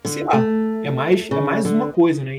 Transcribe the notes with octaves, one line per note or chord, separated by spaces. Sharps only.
D3
A3
C#3
D3